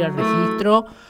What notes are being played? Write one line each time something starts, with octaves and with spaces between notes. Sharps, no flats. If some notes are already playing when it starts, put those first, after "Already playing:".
Already playing: F#3
A3 E4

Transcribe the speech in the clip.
el registro